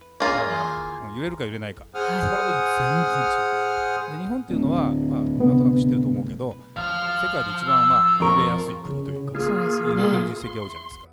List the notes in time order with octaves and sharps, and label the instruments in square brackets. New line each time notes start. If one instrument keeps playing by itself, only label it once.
[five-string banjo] A#3 F4 G#4
[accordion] G#4 C5 F#5 D#6 F6
[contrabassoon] D1
[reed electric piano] C3 B3
[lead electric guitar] F3 F5 [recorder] F6
[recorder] E6
[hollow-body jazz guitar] F2 A#4 [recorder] C#6
[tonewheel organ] C#3
A#3 F4 G#4
C6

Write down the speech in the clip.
だあからうん揺れるか揺れないか、はい。これで全然違う。で日本っていうのはまあなんとなく知ってると思うけど世界で一番まあ揺れやすい国というかそうですよ揺れてるね。実績が多いじゃないですか。